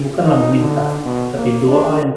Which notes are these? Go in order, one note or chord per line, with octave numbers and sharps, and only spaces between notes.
D#4
D3
B2
A#3
D4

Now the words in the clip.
bukanlah meminta, tapi doa yang